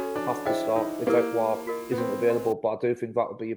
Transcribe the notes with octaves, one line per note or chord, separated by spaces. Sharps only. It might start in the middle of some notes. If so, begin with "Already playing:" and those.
Already playing: C#4 F#4 A4 C#5
D4
E4 G#4 C5 D#5 G5
D#4
A#3 E4 G4 A#4
F4 A#4 D#5
B3
C4
A#4 D#5 G#5 C6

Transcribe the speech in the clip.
have to start if Ekwah isn't available, but I do think that would be a